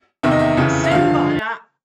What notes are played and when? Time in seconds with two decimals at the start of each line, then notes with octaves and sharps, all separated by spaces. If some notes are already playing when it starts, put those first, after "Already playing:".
0.23 E2 C3 D#3 E5
0.31 D#5
0.39 E5
0.57 F2 C#3 E3
0.84 E5
0.91 G2 D3 F3 F5